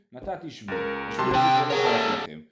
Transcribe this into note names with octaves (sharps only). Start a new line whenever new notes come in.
C#2 A#4
C3 A5 C6
D3 G5
G#4 A#4 C#5 F#5
G3 A#3 A4 E5 A5